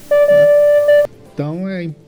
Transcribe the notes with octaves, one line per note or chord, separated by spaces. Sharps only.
D5
D5
D5